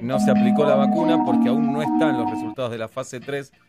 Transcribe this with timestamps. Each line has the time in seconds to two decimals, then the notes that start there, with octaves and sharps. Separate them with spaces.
0.13 G#3 B3
0.70 G#3 B3
0.98 B3 D#4
1.28 A#3 C#4
1.85 B3 D#4